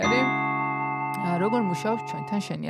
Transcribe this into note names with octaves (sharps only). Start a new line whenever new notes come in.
C#3 G#3 E4 F#4 A5 D#6 C7